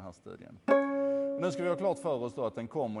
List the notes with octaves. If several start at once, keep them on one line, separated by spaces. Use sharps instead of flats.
C#4 C#5